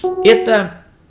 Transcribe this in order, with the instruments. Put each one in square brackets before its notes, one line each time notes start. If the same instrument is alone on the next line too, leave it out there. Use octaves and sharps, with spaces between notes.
[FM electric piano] F#4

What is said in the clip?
это